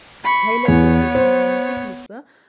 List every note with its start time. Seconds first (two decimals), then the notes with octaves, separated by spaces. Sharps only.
0.25 B5 C#6
0.68 E2 B3 C#5
1.15 C5